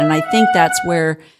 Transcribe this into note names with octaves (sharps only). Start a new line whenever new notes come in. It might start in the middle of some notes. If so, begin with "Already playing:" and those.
Already playing: E5
F#5